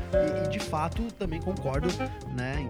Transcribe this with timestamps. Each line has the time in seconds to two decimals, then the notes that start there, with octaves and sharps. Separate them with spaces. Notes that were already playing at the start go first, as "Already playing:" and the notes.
0.13 F#3 D5
1.48 G3
1.65 C4
1.82 B3
1.99 C4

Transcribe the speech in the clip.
e, e, de fato também concordo, né?